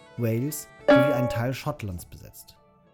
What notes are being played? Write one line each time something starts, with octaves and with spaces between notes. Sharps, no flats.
C#4 D5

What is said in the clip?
Wales sowie einen Teil Schottlands besetzt.